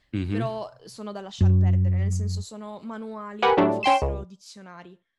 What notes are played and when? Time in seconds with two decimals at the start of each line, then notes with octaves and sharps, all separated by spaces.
1.41 F#2
3.42 G4 A#4 B4 F#5 G#5 B5
3.57 A2 F#3 G3 A3 D4
3.83 C#4 G5 C6 E7
4.02 C#2